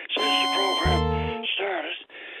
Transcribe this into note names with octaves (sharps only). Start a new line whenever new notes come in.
C#4 F#5 C6
D#2 A#3 A4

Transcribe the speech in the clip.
since the program started,